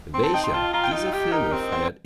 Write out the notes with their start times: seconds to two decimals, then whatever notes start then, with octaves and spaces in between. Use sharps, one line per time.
0.14 C4 C6
0.23 A5
0.34 D#4 G5
0.44 C6
0.54 F4 A5
0.73 F4 A#5
0.84 G5
0.92 D#4
1.13 G4
1.32 D#4 A#4
1.53 C4
1.72 C5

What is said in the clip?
Welcher dieser Filme feiert